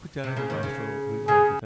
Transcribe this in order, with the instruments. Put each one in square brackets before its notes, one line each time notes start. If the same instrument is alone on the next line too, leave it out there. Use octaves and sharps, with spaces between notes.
[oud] C3
C#3
D#2 D#3
C#3
[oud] C#3 [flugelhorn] G#4